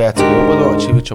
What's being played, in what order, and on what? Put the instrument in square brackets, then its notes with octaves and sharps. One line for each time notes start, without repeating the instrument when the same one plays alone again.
[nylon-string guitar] D2 F#4 G4 [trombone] G#2 [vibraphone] D4 D#5 C6 [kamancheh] A#4